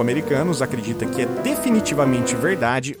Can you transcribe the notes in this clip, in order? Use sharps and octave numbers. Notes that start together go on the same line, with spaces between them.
G2 B3
A#3
D3
A#3
D3 B3
D3
G#2
F3
B2 C4
B3 F4
F#4
G#3 E4
B3 D#4
F3 D4
C#4
F3 C4
A#2 B3
D4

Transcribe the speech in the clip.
americanos acredita que é definitivamente verdade,